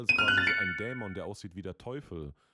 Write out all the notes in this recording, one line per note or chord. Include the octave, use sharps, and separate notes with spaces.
D#7
F6
F#6
A6
C#7